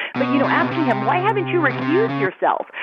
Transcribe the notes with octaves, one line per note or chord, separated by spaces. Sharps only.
B2
C3
B2
C3
B2
C3
C#3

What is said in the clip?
But you know asking him why haven't you recused yourself?